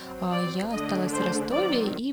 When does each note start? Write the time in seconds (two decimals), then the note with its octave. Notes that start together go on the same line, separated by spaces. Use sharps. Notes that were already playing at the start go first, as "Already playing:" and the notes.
Already playing: F#3 C4
0.32 D5
0.72 D3 A3 D4 D#5
1.12 C5
1.52 D#3 F#3 C4 D5